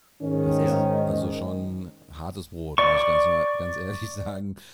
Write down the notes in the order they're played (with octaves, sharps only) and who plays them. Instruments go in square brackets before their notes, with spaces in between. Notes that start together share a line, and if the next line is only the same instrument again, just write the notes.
[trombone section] G#2 D#3 [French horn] C#4
[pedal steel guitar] D5 C#6